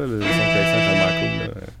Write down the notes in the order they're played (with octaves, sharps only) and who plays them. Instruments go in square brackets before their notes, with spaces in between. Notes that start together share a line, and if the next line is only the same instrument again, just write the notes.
[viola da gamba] E3 E4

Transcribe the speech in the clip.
L'édition de collection est tellement cool. là.